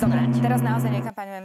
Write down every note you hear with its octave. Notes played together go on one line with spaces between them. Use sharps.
C3 A#3 B3